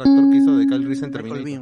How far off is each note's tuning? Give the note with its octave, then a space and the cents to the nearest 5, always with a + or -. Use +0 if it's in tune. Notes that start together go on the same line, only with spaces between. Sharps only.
C#4 -10